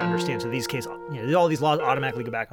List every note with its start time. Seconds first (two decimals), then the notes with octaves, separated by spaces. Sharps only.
0.01 F3 A#4
1.79 A4 A#4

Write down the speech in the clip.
to understand. So these cases, you know, all these laws automatically go back